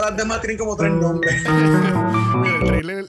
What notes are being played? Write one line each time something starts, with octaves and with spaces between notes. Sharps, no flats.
E3
A#6
D#3
F#3
A2
D6
B2
C#7
B1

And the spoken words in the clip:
las demás tienen como tres nombres. Mira, el trailer